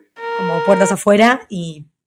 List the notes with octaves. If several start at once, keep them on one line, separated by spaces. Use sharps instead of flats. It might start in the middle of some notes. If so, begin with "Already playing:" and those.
A#4